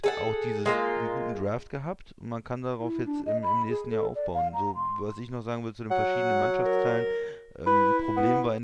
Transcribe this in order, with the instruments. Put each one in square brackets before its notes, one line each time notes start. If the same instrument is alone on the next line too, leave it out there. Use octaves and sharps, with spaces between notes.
[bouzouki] G#4 A4 F#5
G#3 A#3 F4
[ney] E4
D4
D#5
B5
G#4
A4
D5
F5
A#5
C6
[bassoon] F#3 [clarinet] F#5
[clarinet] A#4
[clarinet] E4 [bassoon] B4
[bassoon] B3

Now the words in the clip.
auch dieses einen guten Draft gehabt und man kann darauf jetzt im, im nächsten Jahr aufbauen. So, was ich noch sagen will zu den verschiedenen Mannschaftsteilen, ähm, Problem war in